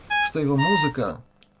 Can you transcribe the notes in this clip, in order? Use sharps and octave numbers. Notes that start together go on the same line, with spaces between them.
G#5
A#5